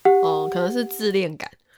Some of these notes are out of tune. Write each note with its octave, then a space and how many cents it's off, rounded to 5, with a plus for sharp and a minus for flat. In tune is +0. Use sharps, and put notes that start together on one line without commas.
G4 +0 F#5 -10